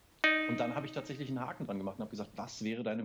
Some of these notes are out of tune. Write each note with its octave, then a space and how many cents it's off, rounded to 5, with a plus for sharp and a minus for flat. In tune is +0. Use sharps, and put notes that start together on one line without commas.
D#4 +0 D5 +35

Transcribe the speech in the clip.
Und dann habe ich tatsächlich einen Haken dran gemacht und habe gesagt, was wäre deine